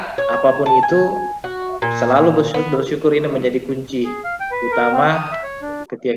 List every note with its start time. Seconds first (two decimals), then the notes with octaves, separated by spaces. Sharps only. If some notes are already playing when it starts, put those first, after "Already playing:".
0.18 C#5
0.66 A5
0.83 G#5
1.44 F#4
1.82 A#2
2.54 B3
4.04 G#4
4.24 F5
4.40 G5
4.51 B4
4.72 A#4
4.93 C4
5.14 D#6
5.32 E5
5.43 C#5
5.62 D4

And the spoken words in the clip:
apa pun itu selalu bersyukur ini menjadi kunci utama ketika